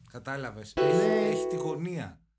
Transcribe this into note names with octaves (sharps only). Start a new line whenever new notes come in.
E4 F#4 G4 A4 B4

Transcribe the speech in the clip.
Κατάλαβες. Έχει, Ναι. έχει τη γωνία.